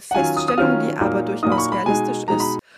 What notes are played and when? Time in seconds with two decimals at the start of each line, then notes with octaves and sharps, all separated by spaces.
0.11 F#5
0.15 D#3 F#3 C#4 F4 G#5
0.37 D#6
0.48 D#6
0.58 D#3 F#3 C#4 F4 F6
1.01 A#2 F#3 A#3 D#4
1.43 A#2 F#3 A#3 D#4 D#6
1.52 B5
1.58 C#6
1.72 B5
1.85 B2 G#3 D#4 G#5
2.28 B2 G#3 D#4 A#5
2.40 B5